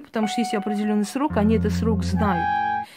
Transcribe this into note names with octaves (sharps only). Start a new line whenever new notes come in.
F#5
F2
A2 G5 G#5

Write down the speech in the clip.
Потому что есть определенный срок, они этот срок знают.